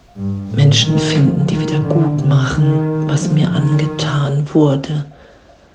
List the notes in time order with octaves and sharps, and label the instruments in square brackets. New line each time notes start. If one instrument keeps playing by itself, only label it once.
[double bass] G2
A2
D#3
F3
D#3
D3
C3
D#3
F3
D#3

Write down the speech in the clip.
Menschen finden, die wieder gut machen, was mir angetan wurde.